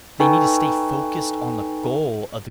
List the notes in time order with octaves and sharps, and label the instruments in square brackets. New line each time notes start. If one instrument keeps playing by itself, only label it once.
[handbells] D#4 A4 B4 G5 G#5 C#6